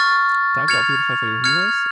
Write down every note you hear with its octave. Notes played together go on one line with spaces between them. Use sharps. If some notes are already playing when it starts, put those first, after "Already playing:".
Already playing: C#6 F6 A6
F6 G#6 C#7 F7
F6 G#6 C#7 F7